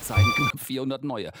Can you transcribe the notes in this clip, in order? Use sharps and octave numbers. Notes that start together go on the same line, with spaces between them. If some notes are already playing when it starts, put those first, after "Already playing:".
G2 D6